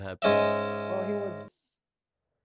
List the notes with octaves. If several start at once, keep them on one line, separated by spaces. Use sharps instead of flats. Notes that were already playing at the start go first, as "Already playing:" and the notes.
G#2 C#4 D#5 E5